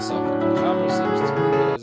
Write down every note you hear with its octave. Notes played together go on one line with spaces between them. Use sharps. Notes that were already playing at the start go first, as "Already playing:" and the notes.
Already playing: A2 F#4
F#3 D4
A2 C#4
F#3 E4
A2 E4
F#3
A2 F#4
F#3 G#4
C#3 A4
E3 G#4
C#3 A4